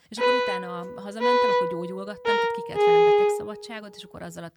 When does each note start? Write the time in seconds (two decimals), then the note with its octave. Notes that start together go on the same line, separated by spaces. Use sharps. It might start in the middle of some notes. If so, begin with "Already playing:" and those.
0.19 B4
1.21 B4
2.25 A#4
2.76 G#4